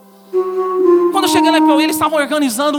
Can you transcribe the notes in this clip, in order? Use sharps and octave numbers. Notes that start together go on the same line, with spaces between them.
F#4
F#4
D#4
F4
D#4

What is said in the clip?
Quando eu cheguei lá em Piauí, eles estavam organizando